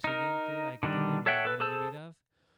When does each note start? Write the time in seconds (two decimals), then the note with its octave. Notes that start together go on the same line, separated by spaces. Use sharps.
0.04 D#4 A#4
0.83 D3 D#3 G3 D4
1.26 A4 C#5 E5 F#5 G5
1.45 A4 B4
1.60 G#4 A4 C5 A5 E6